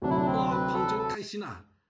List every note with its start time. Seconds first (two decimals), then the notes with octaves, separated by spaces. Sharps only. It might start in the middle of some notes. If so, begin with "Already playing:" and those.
0.02 D2 C3 F#3 D4
0.10 E4
0.16 D4
0.26 C4
0.50 B4
0.74 A4
0.99 A4